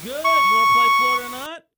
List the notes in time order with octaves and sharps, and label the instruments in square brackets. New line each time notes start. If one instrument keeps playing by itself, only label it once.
[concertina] C#6